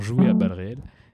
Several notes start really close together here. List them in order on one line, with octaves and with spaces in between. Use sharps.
F#3 G#3 A3